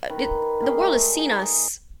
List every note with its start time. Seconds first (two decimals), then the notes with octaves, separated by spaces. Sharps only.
0.10 D#3 B4
0.62 A#3 G4 G#4
0.78 A3 G4 D5
0.93 G#3 G#5
1.15 D#4 G#4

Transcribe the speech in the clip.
it, the world has seen us